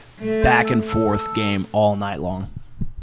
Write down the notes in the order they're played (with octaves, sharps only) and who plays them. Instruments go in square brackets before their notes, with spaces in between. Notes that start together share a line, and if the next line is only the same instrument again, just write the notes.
[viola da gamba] A3
[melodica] C5
A4
A4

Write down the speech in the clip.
back and forth game all night long.